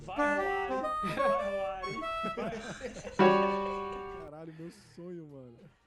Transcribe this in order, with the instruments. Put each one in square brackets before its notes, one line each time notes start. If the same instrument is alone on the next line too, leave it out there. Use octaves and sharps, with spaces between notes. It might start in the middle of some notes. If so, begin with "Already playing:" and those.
[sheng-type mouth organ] D4
G4
C4
D#5
C#5
D5
C#6
E5
[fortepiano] G3 F#4 C#5